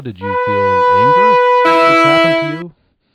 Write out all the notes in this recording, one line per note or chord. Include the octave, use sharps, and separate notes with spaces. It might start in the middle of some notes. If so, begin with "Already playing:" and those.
B4
E4